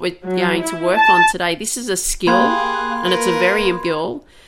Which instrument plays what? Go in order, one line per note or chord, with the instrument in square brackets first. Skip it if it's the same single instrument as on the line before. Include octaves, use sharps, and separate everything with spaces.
[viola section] F#3
E4
A5
[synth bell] A#3 F5 F#6 [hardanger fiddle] G4 G#4 [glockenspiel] B5 C6 G#6
[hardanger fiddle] A#4 B4